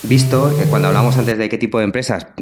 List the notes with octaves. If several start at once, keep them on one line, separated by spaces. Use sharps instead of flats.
C3
C3
D3
E3
D3
C3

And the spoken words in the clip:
Visto, eh, cuando hablamos antes de qué tipo de empresas